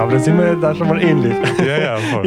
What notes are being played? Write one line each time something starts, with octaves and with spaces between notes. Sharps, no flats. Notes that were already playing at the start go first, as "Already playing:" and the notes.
Already playing: G4
D#4
G#3
F4
G2
G3
G3 F4
G2
G4
F4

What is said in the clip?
Aber dann sind wir da schon mal ähnlich. Ja, ja, voll.